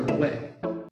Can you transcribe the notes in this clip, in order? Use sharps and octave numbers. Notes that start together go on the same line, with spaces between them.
C#3 E3 A3 D4 F4 E5
F3 A3 C#4 E4